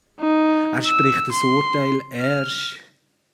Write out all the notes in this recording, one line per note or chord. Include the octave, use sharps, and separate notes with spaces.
D#4
E6
C6
F6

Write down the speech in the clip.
Er spricht das Urteil erst,